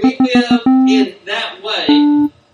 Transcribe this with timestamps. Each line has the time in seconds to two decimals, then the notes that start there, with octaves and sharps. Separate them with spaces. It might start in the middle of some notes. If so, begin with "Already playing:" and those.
0.04 C4
0.20 C4
0.35 B3
0.51 B3
0.66 C4
1.89 D4